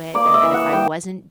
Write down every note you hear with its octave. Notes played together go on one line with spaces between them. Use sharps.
A#3 D5
D#5
E5
E3
F#5
G3 G5